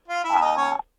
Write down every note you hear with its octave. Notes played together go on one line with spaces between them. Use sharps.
F4 F5
E4 E5
E5
D#4 D#5
C#4 C#5